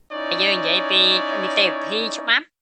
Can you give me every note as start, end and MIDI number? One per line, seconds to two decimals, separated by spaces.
0.12 2.32 61
0.12 2.32 63
0.12 2.32 64
0.12 2.32 73
0.12 2.32 74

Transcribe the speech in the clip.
យើងនិយាយពីនីតិវិធីច្បាប់